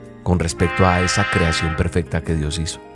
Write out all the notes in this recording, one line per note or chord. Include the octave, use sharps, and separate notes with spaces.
G#3 C4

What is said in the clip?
con respecto a esa creación perfecta que Dios hizo.